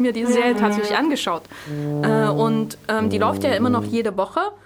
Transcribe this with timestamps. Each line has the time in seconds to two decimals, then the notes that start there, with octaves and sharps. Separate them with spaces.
0.24 B3
0.55 G#3
1.67 D3
3.00 G2
3.58 G#2